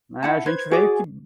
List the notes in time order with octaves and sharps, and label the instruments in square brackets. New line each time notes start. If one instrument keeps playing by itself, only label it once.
[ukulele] E4 F#5 A5
[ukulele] B4 C5 [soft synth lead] G#6
[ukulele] F#4 D5 [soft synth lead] G#4